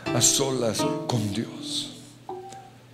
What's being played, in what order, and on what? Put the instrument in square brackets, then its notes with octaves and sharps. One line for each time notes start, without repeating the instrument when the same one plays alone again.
[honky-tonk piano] D2 [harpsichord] E4 [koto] G4 A5
[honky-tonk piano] D3 E3 B3 [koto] A3 D#4
[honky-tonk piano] F#4 G5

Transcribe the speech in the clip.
a solas con Dios.